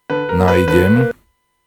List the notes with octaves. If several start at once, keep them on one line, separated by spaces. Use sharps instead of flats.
D3 B4
A#4
A#3
B4
D3 B4
A#3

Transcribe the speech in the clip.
nájdem,